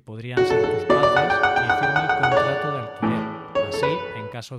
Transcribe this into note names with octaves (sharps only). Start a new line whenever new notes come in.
F#4
A4
A4
B2 D5
D5
F#5
G5
F#5
G5
F#5
G5
F#5
F#5
F#5
C#5
D5
A2 E3
C#5
A4
B4